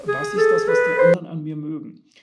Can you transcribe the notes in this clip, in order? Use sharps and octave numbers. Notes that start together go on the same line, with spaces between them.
G#4
A4
B4
C5